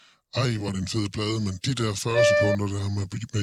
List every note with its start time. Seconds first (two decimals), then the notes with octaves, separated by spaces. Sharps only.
2.16 D5